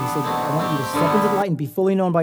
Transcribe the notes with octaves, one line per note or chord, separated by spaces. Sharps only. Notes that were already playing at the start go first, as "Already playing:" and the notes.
Already playing: E3 B3 D4 G4 A4
B2 F#3 A3 C4
A3 C4 G4
D3 G3 B3 E4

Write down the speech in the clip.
He said, I want you to step into the light and be fully known by